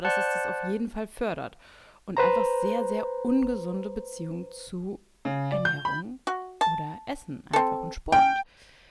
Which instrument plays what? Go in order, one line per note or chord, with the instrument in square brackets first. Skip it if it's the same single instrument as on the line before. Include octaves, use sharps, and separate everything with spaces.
[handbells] C5 D5 F#5 A5 F#6
[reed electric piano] B4 C5 A#5
[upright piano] C#3
D5
G6
B5
[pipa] F#4
A5
C4 A4
[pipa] C#4 [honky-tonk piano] G5